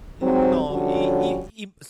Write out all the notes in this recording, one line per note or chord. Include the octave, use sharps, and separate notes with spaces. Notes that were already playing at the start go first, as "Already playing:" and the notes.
G#2 F#3 G3 C4
D3 F3 G3 C#4 F#4 C#5